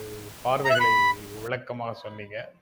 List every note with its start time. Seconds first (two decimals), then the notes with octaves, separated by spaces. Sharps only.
0.65 A#5
0.70 E5
0.75 F#6
0.80 B5